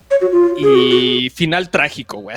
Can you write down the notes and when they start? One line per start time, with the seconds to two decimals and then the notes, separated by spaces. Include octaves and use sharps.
0.11 C#5
0.22 F#4
0.32 F4
0.63 G#4
0.75 F#4
0.91 F#4